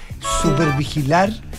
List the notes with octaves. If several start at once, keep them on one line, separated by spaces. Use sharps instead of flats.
E4 C#5
G3 B6
G5 A5 D6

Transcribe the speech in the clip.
supervigilar